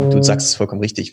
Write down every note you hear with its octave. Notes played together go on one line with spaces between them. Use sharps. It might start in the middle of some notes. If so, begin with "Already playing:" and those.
Already playing: C#3